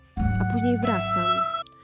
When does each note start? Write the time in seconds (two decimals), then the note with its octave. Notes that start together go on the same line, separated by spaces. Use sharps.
0.17 G#1 F#3 F#5
0.84 E5 E6